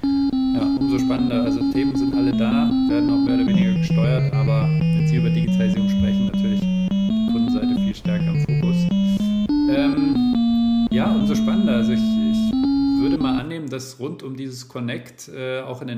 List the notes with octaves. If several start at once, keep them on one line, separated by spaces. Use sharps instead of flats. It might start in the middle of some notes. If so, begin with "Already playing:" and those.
C#4
C4
C#4
C#4
C4
B3
B3
C#4
C#4
C#4
C#4
C#4
A3
A#3
C4
D4
C#4
C4
G3
F3
F#3
E3
E3
D3
C#3
C#3
D3
D#3
E3
D#3
E3
F#3
G3
G3
F#3
G3
A3
A#3
B3
B3
G3
F3
E3
D3
D3
F3
G3
G#3
D4
C#4
C#4
B3
A#3
A3
A3
G#3
A3
C4
C#4
C4